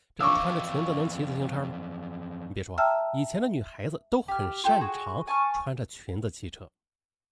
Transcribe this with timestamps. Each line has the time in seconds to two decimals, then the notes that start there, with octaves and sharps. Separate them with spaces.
0.20 F2 E3 F5 C#6 D6 E6
2.78 E5 G5 A5 A#5 E6 F6
4.28 G4 F6
4.64 F4 G4 A4 G6
4.81 F#4 G#4
5.27 G#5 A5 C#6 F6